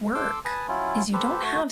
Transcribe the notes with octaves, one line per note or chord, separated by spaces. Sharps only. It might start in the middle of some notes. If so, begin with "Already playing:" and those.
A4 C6 D6 E6
B4 G#5 A5 D#6
F#3 C#4 E4 F4
G4 A4 B4 C5
A3 F#4